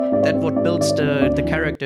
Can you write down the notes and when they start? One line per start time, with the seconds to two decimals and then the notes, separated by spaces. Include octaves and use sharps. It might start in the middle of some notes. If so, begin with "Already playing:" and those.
Already playing: C4 D5 E5
0.12 G#2 D5
0.23 C#5
0.34 C4
0.56 G#2 D5
0.78 D#3 D5
0.89 C#5
1.00 C4
1.22 D2 D5
1.44 E3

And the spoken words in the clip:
that what builds the the character.